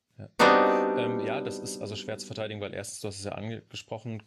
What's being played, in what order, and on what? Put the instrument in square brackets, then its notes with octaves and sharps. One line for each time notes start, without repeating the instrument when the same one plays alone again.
[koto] G3 B3 C4 D4 D#4 F#4